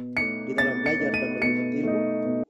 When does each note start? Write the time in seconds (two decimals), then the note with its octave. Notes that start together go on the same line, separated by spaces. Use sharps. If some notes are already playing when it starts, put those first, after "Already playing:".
Already playing: B2
0.17 A3 D#4 C#7
0.58 B2 A6
0.86 C#7
1.00 A3 D#4
1.14 D#7
1.42 B2 C#7
1.83 A3 D#4
2.25 B2